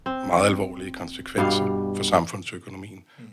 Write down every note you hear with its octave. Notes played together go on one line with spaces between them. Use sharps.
C4
G2 B2 G3 F5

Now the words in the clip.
meget alvorlige konsekvenser for samfundsøkonomien mm.